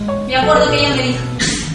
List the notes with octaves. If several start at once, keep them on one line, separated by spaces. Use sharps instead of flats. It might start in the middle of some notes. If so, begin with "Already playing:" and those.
Already playing: G#3
C#5
F#3 A4
F#3 B4
B2 A4
A2
C#3
B2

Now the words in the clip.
Me acuerdo que ella me dijo.